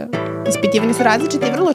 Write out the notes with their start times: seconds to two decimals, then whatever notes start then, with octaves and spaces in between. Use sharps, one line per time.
0.13 A2 E3 G3 A4
0.46 C#5
0.55 D5
0.63 C#5
0.77 A2 E3 G3 E5
0.99 F#5
1.20 E5
1.41 D3 F#3 C#4 D5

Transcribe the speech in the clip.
uh -huh ispitivanja su različite i vrlo